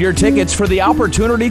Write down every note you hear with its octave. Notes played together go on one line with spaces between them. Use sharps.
C#4
D#4